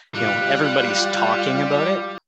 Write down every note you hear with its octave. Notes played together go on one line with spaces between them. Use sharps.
G3 F4 F#6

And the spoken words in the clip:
you know, everybody's talking about it.